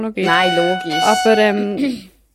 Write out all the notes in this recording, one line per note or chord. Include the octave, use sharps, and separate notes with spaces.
F#5
F#5